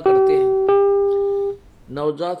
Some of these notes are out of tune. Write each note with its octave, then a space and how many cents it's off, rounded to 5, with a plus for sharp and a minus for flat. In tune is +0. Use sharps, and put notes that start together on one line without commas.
G4 -35
G4 +30